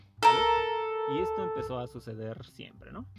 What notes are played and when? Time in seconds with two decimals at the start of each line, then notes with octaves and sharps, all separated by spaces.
0.23 A4 A#4